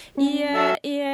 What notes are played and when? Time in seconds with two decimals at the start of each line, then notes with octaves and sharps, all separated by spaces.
0.17 C#4
0.51 F#3 C#4 A4 E5